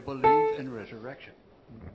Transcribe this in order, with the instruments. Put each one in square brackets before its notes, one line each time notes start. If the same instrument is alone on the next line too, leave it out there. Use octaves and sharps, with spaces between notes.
[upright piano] A4